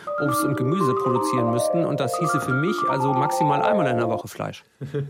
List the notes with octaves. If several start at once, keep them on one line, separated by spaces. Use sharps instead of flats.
D5 D#6
F6
D#4
D6
D#4
G4
G4 D6
C6
G4 D6
D#6
C5 C6
A#5
D#4
D6
D5 F5
F5
D5
D#5
C5
C5
A#4 F5
D#6
F4
D6
F6
D4 D#6
D4 F6
F4 D#6
D6
C5
A#5
C5 A5
G5
F4 A5
A#5
C5 G5
A5
A4 G5
F5
C5 D#5
D4 F5
F4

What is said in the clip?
Obst und Gemüse produzieren müssten. Und das hieße für mich also maximal einmal in der Woche Fleisch.